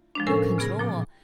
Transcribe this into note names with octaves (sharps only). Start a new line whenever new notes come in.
F3 G#3 D4
A2 C3 C#4 A4 A#4 G#5
C#3 B3 G#4 B5 A#6
A#2 F3